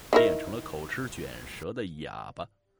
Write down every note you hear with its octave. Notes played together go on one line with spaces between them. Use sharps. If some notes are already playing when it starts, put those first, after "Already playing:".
D#3 E4 A#4